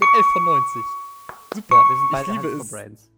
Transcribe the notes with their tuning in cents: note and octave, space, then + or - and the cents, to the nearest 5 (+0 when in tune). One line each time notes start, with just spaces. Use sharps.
C#6 +20
C#6 -5